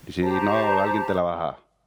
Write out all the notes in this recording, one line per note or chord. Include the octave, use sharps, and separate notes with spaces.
G4 C5 A5 A#5